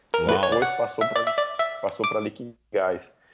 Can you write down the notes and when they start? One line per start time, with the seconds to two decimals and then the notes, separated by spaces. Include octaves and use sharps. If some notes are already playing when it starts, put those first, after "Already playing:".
0.14 A#4
0.29 B4
0.43 C#5
0.52 D5
0.62 F#5
1.01 E5
1.16 D5
1.26 E5
1.37 D5
1.59 E5
2.04 D6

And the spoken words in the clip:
que depois passou para passou para Liquigás.